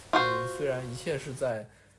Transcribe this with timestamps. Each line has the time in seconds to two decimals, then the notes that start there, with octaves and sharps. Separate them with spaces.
0.13 F4 F#4 C5